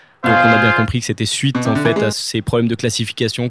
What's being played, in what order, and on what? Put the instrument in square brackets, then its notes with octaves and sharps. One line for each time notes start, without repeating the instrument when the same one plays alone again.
[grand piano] B2 [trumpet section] F4 G#4 C5 F5
[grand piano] B2
C3
D3
E3
G#3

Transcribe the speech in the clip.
Donc on a bien compris que c'était suite en fait à ces problèmes de classification